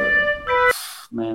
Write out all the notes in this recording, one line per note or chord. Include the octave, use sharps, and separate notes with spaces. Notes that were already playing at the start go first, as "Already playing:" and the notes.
Already playing: D5
B4 E6 G6 B6 D7